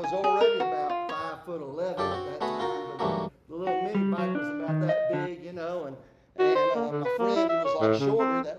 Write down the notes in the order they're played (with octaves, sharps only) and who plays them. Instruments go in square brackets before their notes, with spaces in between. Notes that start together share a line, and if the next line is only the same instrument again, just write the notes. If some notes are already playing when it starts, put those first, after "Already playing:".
[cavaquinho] G#5
G#4
A#4
F#4
F4
C#5
[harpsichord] F#2 F4 G4 A4 D5
C4 F#4
A3 B3 F#4 G#4 B4
F4 F#4 A#4
B1 G2 E3 A3 A#3 F#4
[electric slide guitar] F#4
G3
F#3
D4
D#3
D#5
D3
[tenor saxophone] F#4
C5
A#3
D3
B4
A#3
E4
E5
C#5
A2
C#3
C4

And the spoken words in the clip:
was already about five foot eleven at that time, but the, the little mini bike was about that big, you know. And and uh, my friend, he was a lot shorter. That